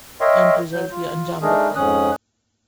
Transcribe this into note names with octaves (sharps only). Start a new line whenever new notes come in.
A#4 C#5 D#5 E5 G5 C6
F#3 G6
F4
G#3 A3 D4 D#4 G#4 A#4
F2 G#2 C#4 D#6 F#6